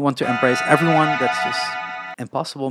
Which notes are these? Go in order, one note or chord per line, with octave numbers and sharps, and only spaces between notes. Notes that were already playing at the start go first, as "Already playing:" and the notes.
E5 F#5 A5 B5 D#6 F6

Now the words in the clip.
want to embrace everyone. That's just impossible,